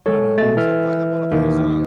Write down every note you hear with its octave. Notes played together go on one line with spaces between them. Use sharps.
G#3 A4 C#5
B2 G#3 A3 A6
E3 E5 F6
D#2